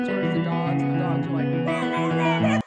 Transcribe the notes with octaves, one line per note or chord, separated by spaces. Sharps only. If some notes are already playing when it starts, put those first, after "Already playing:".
Already playing: B3
G3
E3
E3
B3
C#3
B3
E3
C#3
C#3
B3
E3
E4
B3
E3
E3
E4
A2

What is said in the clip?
towards the dogs and the dogs are like rah, rah, rah.